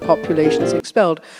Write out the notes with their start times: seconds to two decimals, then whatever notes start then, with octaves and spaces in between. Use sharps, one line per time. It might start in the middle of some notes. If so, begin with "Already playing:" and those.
0.02 A3 D5
0.24 G2
0.43 B3 D4 F4 G#4 A#4
0.59 G2 A#2 F3 G3 E4 F4